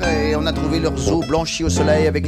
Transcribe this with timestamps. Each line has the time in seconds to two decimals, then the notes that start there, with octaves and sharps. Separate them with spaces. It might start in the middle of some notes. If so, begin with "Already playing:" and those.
0.05 A2 C#4
0.53 F2 C#3
1.22 E5
1.76 D#2 D3 F3 G3 F4 A4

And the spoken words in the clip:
et on a trouvé leurs os blanchis au soleil avec